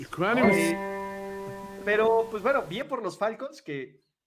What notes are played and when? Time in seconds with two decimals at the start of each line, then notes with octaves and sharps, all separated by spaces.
0.43 G3 C7